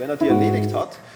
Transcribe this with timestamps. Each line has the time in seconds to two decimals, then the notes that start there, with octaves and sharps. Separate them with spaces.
0.21 E4
0.30 G#2 F#4